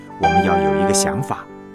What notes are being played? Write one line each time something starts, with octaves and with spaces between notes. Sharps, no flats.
G3 G5